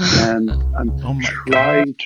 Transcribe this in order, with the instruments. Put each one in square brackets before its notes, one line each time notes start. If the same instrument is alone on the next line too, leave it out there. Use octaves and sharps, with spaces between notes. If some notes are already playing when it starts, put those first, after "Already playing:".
[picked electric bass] C2
C#2
[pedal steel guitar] C5 E5